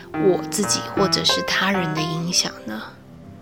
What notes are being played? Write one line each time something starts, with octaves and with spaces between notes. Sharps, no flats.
D#3
A#2
E3
C5
F#3
F4